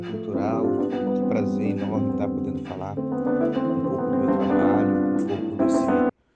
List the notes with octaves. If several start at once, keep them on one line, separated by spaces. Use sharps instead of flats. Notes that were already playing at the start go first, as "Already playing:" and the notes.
Already playing: F3
A3
G2 C4 E4
E4 G4
G2
D4 F4
A2 B3 D4
B3
G3
B3
E3 C4
G3
B3 D4
C4
F2
C4
F2 B3
D3
D3
D3
A3 C4
B3
D3
B3 D4
A3 C4 E4
C4
E3
C4
C3 C4
B3
C3
C4
G2 C4
C4
B3 D4
D4 F4
B3
G2
A2
A2
A2 C4 E4
C4 E4
A2
B3 D4